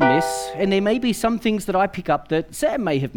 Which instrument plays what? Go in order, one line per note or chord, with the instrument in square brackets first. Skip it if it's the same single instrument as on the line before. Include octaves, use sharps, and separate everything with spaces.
[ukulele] G4 B4 E5 A#5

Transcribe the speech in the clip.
miss, and there may be some things that I pick up that Sam may have